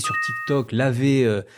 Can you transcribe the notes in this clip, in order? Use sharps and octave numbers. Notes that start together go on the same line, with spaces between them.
D#6 A#6 E7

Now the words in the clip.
sur TikTok, laver euh,